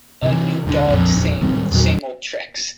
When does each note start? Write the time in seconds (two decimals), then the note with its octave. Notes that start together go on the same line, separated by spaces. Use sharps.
0.23 C3 E3
0.65 D#1 G#2 D3
0.88 A#1 F2
1.14 E1 A#1
1.41 D1 D#3 G3 C4
1.71 E2 A#2 D#3 F#3